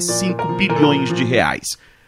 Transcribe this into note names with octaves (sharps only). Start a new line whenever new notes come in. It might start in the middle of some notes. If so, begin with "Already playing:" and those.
Already playing: F3
A#2 D5
A#2
A#4
F3
A#2 A#4
A4
A#4
F3
F3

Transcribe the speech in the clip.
5 bilhões de reais.